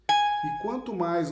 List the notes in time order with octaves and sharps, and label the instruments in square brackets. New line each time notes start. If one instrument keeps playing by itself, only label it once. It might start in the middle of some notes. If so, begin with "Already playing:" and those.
[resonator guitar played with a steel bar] G#5